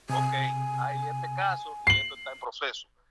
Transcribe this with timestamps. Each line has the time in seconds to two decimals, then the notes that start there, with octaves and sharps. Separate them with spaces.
0.09 C3 G#5
1.87 C7 F#7